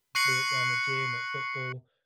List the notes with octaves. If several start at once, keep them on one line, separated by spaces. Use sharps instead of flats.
C#6 F#6 A#6 C7 C#7 F#7